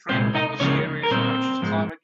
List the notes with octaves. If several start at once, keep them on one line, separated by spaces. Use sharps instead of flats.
C2 A#2 G#3 C4 C5
D#4 D#5
C#2 C#3 F3 A#3 C#4 C#5
A#4
A#2 G3 A#3 C4 C5
G#2 F3 G#3